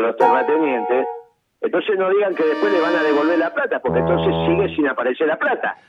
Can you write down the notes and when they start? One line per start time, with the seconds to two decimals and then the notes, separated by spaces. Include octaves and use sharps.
0.20 A#4 F#5 G#5
2.37 D#4 D5
3.88 E2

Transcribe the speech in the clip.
los terratenientes, entonces no digan que después le van a devolver la plata, porque entonces sigue sin aparecer la plata.